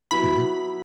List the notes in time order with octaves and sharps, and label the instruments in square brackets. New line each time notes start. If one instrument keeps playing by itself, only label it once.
[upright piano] F#3 B3 E4 [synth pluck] B5